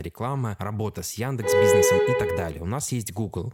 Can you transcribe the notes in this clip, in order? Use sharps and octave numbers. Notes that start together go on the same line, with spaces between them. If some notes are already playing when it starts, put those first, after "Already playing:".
G#4 B4